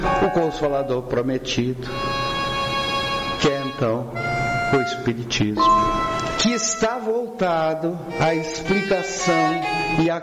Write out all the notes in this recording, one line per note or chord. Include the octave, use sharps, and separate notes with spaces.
F#4 C#5 G5 G#5
C#5 G#5
F5
E4 E5 C6
A#4
G4
F#4 C#5
G#4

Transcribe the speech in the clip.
o Consolador prometido, que é então o Espiritismo, que está voltado à explicação e à